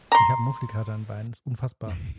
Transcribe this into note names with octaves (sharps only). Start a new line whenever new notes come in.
A#5 C6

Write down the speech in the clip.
Ich habe Muskelkater in den Beinen, das ist unfassbar.